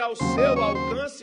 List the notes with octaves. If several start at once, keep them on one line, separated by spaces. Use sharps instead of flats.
D#2 C#3 F#3 C4 C5
D#5
C#5
C5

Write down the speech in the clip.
ao seu alcance